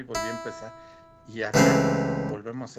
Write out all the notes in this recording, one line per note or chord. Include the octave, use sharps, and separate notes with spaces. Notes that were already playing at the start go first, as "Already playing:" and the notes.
E4
C#2 E3 G3 A3 C4 C#4